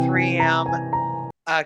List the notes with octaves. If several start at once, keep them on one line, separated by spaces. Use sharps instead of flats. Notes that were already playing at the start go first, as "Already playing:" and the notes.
Already playing: C3 E3 G5
G#5
A#5
G#5
A#5